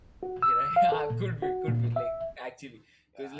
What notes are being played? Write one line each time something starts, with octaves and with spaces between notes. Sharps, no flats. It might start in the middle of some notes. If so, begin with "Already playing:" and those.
F#4
E6
F5
A4
A#2
F#4
A#2
E5